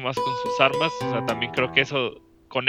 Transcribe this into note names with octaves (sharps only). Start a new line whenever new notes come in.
B4
B4
B4
C3
E2
E2